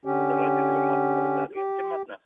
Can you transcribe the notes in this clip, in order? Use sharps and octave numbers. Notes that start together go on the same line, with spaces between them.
D3 C#4 G4
G4